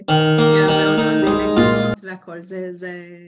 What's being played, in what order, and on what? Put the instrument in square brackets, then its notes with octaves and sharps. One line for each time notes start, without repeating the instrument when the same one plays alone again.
[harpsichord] D#3
A#3
D#3
D#4
[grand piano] G3
[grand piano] G#3 [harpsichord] D#5
[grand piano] A#2 [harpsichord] F4